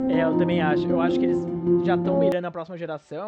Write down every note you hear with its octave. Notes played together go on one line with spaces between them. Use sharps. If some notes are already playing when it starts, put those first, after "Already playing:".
Already playing: C4
D#4
F3
F3
F3
C4
C4
F3
F3
F3
F3
C#4